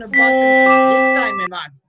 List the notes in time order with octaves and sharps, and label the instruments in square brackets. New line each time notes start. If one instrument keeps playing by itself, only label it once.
[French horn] C4 [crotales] B6
[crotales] D6 E7